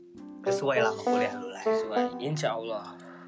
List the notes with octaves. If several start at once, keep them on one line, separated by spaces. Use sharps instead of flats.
G3
A3
B3
A3
B3